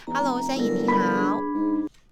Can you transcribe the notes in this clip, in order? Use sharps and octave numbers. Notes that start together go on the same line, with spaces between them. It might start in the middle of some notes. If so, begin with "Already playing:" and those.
E2 A#5
F1
G1 E4 A#4
B5
D4 G#4
G#2